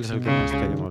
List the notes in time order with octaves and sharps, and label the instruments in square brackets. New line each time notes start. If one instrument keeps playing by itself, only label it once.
[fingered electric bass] B2
[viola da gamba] C#3
[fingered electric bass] C#2
D#3